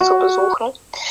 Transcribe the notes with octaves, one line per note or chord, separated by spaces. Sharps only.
F#4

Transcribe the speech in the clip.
zu besuchen,